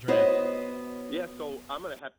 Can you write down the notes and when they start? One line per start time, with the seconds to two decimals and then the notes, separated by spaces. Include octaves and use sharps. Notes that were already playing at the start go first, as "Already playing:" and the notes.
0.08 B3 F#4 C5 C#5 D#5